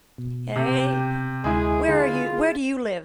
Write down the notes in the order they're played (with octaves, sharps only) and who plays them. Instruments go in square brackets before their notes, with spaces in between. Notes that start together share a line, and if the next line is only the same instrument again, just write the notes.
[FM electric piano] B2
[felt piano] C3 [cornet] G4
[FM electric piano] D2 [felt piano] G#3 E4 [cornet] G#4
[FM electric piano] D3 G#4 C6 [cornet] F4